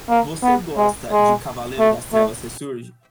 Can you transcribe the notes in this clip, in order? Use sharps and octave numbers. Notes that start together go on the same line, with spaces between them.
A#3
B3
G#3
G#3
A3
A3